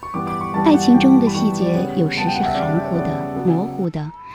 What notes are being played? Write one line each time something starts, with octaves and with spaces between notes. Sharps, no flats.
C#6
G2 E3 G3 B3 D6
D6
C#6
G2 E3 G3 B3 A5
F#5
G2 E3 G3 B3 G5
B5
G2 E3 G3 B3 C#6
D5
C#3 G3 B3 C#5
C#3 G3 B3 A5
G5
F#5
E5
C#3 G3 B3 D5
E5
C#5
C#3 G3 B3 D5
C#3 F#3 B3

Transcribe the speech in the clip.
爱情中的细节有时是含糊的、模糊的，